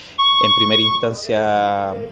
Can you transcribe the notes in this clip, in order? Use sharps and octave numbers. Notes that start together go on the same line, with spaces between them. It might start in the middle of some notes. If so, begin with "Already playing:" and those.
C#6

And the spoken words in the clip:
en primera instancia